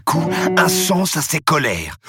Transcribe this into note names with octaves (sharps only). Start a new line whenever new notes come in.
D4
F3
F#3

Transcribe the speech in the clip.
coup un sens à ses colères.